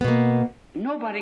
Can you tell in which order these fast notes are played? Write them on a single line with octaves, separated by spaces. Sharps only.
B3 B2 A#3